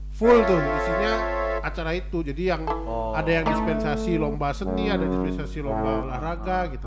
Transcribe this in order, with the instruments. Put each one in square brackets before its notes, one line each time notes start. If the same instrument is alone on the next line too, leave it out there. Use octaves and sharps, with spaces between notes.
[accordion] C4 F4 A4 C#5 E5 F5
[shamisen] E3 A4
[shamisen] E3 C#4 D#4 [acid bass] A3
[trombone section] F#2
A2